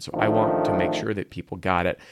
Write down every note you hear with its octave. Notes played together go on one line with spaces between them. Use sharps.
A1 D#3 F3 A3 D4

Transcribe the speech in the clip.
So I want to make sure that people got it.